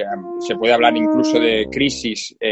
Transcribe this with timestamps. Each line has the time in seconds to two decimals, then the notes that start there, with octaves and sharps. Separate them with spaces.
0.12 F4
0.78 D#4
1.48 C2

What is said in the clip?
se puede hablar incluso de crisis